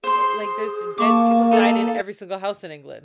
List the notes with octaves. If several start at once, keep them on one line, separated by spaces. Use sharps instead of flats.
G#4 C5 C6
A#3 A5 C#6 D6
D#4 A4